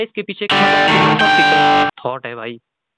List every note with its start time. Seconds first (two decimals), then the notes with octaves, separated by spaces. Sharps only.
0.51 D3 G3
0.88 D#3 A3
1.21 D3 G5